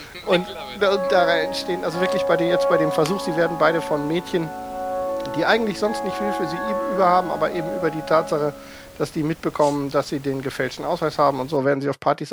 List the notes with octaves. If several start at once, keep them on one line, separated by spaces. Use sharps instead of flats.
G#3 E5
G#3
C#3 E5
C#5
C#3 E4
D#4
G#3 D#4
G#3
C#3 B3 C#4
C#3
F#3 C#4
C#4
B2 B3
B3
A3 C#4
G#4
B2
G#4
F#3 A4
B4
B2
B4
A3
F#5
B2
E5
F#5
F#3 E5
C#5
A2
A4
A3 A4
A2
F#3 G#4
F#4
A2
G#4
A3 A4
C#5
A2 E5
E5
G#3 F#5
E5
G#3
D#5
C#3 E5
C#3
G#3 E5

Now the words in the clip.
Und da, da entstehen, also wirklich bei den, jetzt bei dem Versuch, sie werden beide von Mädchen, die eigentlich sonst nicht viel für sie über haben, aber eben über die Tatsache, dass die mitbekommen, dass sie den gefälschten Ausweis haben und so werden sie auf Partys